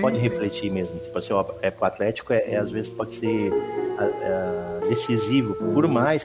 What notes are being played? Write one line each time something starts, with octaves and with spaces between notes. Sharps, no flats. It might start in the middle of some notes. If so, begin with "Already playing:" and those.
Already playing: A2 F3
B4
A#2 F#3
A#4
G#4
F#4
G#4
A4
A2 F3 G#3